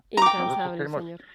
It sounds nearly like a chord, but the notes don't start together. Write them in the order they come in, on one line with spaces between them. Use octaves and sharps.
A#5 D6 G5